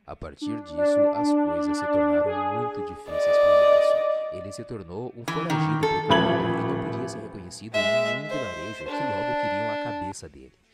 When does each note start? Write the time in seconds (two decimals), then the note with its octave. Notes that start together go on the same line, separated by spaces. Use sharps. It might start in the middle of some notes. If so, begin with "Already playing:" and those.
0.41 D4
0.77 D4
2.25 G#4
3.12 D5 D#5
5.28 E3
5.50 D#3
5.83 A4
6.09 D#1 A1 F3 B5 G#6 F#7
7.72 G#3 E5
8.29 C5
8.88 D4